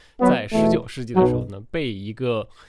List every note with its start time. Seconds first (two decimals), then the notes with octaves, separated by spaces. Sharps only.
0.21 F#3 B3
0.53 E2 B2 A3
1.15 B1 F#3
1.21 B2